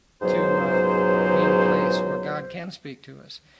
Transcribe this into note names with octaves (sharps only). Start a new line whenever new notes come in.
C#2 G#2 B2 F#3 C5